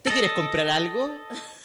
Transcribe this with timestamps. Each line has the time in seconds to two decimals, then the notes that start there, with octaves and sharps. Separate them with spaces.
0.07 A4 D#5